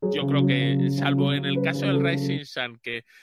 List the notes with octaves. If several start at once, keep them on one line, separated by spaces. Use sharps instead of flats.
F#3 G#4
C#3
F#3
C#3
F#3
C#3
F#3
C#3
F#3 B4
C#3
F#3 A4
C#3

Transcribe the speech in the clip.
yo creo que, salvo en el caso del Rising Sun, que